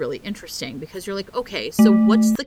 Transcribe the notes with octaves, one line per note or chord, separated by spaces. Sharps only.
A3